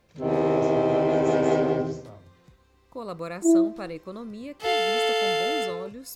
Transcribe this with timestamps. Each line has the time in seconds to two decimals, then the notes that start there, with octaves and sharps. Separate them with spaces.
0.19 E2 C3 D#3
3.44 E4
4.61 A4 F5